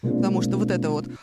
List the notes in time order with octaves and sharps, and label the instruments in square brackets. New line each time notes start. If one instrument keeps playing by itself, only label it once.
[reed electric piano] B2 G#3 A#3 C4 D4 F4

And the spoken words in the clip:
Потому что вот это вот...